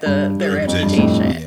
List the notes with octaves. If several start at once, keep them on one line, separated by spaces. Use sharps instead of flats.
G2
F2
G2
F2 A2